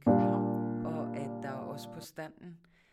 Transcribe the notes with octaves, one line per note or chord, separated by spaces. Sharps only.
A#2 G3 A#3 D4